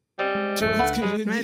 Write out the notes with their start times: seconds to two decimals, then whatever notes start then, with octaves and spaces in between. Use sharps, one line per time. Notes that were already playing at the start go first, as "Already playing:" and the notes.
0.19 G3 C4 C#4 D#5
0.35 G#3
0.61 D#1 G2 F3 A3
0.79 C#2 D4 B4 F#5
1.02 G2 F#3 G#3 D#4 B4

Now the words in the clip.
Tu vois ce que je veux Ouais, dire?